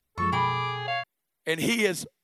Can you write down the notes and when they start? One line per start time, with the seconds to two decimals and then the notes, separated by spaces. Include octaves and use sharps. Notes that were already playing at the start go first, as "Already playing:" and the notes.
0.18 F#2 F3 G#3 A4 C#6
0.32 B2 G#4 A4 G5 B5 D6
0.87 C#5 F5